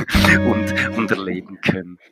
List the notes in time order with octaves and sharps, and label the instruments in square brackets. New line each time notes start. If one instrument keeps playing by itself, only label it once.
[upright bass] F#2 F#3 [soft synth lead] G3 [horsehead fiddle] D#4 C#5